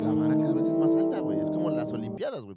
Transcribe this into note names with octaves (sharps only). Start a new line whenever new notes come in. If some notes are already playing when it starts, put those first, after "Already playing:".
Already playing: D#3 A3 D#4
E3 G3 C4 E4 A4
E2 D#3 G3 D#4
A2 G3